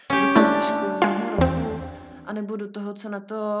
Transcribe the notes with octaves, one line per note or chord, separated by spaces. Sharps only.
C#4 G4
A3 D4 E4
G#3 F4
E2 C4